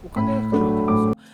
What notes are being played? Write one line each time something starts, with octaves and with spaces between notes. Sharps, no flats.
A2 B5
F#3 A3 D4
A2 D6